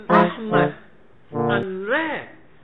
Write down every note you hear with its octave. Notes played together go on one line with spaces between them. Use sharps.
F3 G#3
D3 F3
A#2 D3